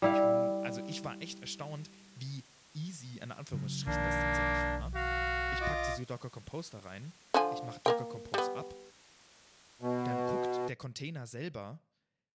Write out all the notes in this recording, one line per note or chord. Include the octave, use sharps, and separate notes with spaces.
G3 E4 F5
C#3 F#3
B1 D#3 F3 A#3 D4
F#4 F5
F4 D#5 D6
D3 F3 G#5
A#3 A#4 G5
G3 B3
B2